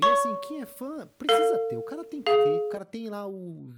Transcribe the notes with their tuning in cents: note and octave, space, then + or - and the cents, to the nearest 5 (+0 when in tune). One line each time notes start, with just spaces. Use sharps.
C#5 +30 C#6 +0
A4 +45 F5 +0
G#4 +20 F5 +0